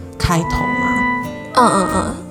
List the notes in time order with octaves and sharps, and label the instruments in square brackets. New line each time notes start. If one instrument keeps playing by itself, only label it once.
[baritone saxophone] B3 [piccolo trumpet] B5
[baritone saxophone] D#4 [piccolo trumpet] D#5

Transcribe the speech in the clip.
开头吗？嗯嗯嗯，